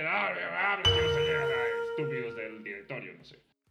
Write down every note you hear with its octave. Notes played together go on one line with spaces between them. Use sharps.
A#4 F#7